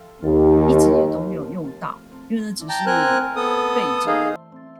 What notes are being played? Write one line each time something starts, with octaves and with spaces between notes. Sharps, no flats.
D#2
G5 A5 A#5
C4 A#4 G#5 F#6
B3 A4 D#6
A#3 D#4 G#4 F5